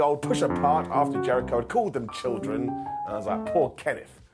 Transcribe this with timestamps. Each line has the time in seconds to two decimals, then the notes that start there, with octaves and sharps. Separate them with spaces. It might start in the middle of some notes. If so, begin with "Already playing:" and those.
0.23 D3
0.50 F2
0.94 C#3
1.15 F#4
1.32 C2
2.09 D6
2.24 G3
2.42 C#3
2.68 G5
2.86 G#5
3.11 E5
3.27 A3
3.46 D#5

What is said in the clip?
old push apart after Jericho had called them children. And I was like, poor Kenneth.